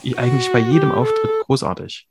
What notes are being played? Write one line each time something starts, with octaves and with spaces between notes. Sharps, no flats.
F#4
G4
A4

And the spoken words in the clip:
in, eigentlich bei jedem Auftritt großartig.